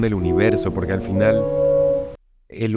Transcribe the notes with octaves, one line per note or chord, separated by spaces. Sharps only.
E3 E4 F#4
C#2 F#2 A#2 A#3
D3 C#4 B4 C#5